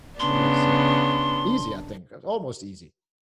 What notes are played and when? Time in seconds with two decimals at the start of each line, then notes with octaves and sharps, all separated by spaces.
0.20 C#3 B3 D4 C6